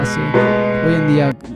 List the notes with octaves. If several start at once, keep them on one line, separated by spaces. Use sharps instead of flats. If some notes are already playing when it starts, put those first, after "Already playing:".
Already playing: B2 G#3 B3
B2 G#3 B3